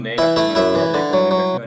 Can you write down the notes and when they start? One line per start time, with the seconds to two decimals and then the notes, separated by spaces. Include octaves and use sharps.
0.18 E3 E4 E5
0.36 A3 E4 E5
0.55 F#2 E4 E5
0.75 E3
0.94 D3
1.13 F#3
1.31 F#3